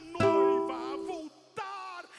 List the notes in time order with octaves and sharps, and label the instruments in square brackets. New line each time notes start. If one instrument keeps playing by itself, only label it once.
[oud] E4 G4